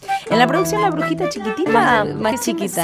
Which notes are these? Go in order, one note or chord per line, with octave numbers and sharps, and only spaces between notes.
G5
E3 E4 B5
D6
C6
E5
D5
A4
D3 D4 A4
B4